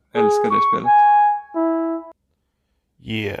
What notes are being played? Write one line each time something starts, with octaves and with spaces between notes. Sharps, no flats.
G#4
C#6
G#5
E4